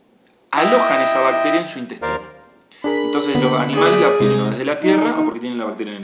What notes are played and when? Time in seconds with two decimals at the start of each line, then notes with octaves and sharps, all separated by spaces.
0.57 E4 D#5 E5 G5
2.02 D#2 A#4 C5 D5 F5
2.84 D4 G#4 A#4 B5
3.35 D3 A#3 B3
3.73 G#4 D5
4.20 C3 G#3 D#4
4.82 D#4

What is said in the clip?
alojan esa bacteria en su intestino. Entonces los animales la obtienen o desde la tierra o porque tienen la bacteria en